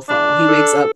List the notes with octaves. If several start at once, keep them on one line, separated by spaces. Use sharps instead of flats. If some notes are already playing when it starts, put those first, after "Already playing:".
D4
A4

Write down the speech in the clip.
phone he wakes up